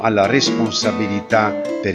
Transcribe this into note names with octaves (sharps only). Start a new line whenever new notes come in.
D#3 E3 F#3
E3 F3 G#3 A#3 C#4 E4
D#5
A3 B3 A4 D5 D#5
G#2 D4
E4 C5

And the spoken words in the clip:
alla responsabilità per